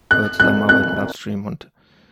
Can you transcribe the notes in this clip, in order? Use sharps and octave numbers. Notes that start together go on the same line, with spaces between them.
F#6
F#6
F#6